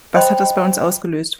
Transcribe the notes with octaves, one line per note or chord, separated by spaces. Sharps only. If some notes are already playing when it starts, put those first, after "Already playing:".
C5 D#5 G5 B5 C6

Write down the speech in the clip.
Was hat das bei uns ausgelöst?